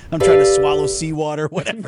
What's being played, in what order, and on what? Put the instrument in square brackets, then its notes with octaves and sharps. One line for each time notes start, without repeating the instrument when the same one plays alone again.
[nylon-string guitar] G4 A4 B4 D5 F5